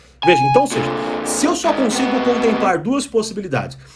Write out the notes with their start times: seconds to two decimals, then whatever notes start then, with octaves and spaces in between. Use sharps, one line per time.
0.23 G#5
0.72 A#2 D3
1.65 G#2 D#3
1.91 C3 B3